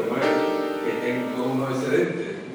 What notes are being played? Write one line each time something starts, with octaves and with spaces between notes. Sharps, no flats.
D4 D#4 G4 A4 A#4 D5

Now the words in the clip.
como es que tengo unos excedentes